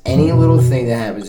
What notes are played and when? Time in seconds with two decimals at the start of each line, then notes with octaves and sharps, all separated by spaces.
0.08 F#2
0.16 F3
0.24 F#2
0.32 B2